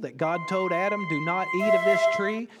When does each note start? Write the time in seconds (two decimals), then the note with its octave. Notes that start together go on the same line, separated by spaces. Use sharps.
0.21 C6
1.60 E5